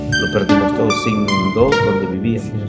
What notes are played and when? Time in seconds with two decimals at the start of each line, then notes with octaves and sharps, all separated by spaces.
0.12 G6
0.49 D4
0.90 D6
1.28 C6
1.72 A#4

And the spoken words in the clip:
lo perdimos todo. Se inundó donde vivía